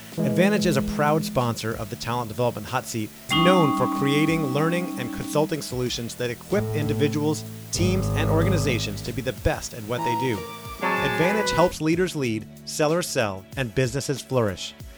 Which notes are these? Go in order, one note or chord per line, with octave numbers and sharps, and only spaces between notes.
E3 G#3
G3 C#4 D#4
A2
G#1
E3 A#5
A#4 D6
F#3 G#3 C4 C#5 A5
B4